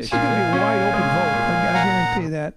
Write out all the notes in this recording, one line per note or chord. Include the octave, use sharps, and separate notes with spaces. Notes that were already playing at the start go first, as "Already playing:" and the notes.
A#2 F5 G#5
C#4
G#3
A#2
A#2 F#5 A#5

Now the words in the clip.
This is going to be a wide open vote. I, I guarantee you that.